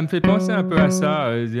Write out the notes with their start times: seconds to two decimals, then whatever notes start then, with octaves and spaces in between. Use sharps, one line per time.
0.24 F#3
0.77 F#3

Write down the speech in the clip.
me fait penser un peu à ça, euh,